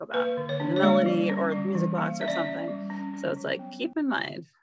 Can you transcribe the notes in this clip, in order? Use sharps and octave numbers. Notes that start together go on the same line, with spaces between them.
A#3 B4
D3
C#5
D4
C#5
A#3 D5
G3
C#4
G3
E3
A#3
C#4 E5
D5
E5
C#4
G3
C#4
C#4
F#3
B3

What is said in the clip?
about the melody mm-hmm. or the music box or something. So it's like keep in mind